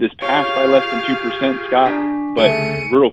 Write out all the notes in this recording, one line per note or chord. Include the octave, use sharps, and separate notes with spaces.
F4 G4 G#4 C#5 F5 C#6
D4 G#5 A#5 B6
D2 C#3 A3 G#4 A4 E5 C#7 D#7